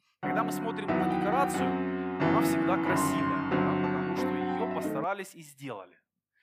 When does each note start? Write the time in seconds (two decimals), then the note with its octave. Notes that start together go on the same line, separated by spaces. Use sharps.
0.23 G1 G2 F#3 C4 F#5
0.88 E2 D#3 F#3 B3 E5
1.00 F#5
1.10 G5
1.21 F#5
1.32 F#5
1.43 G5
1.54 F#2 F#3 C4 F#5
2.20 G1 F#2 E3 B3 A5
2.85 G1 F#2 D#3 B5
2.96 C6
3.07 C6
3.18 C6
3.51 G1 G2 F#3 C4
3.84 A5
4.17 G2 F#3 C4
4.41 F#5
4.49 G5
4.60 E5
4.71 E5
4.82 D#3 A3 D#5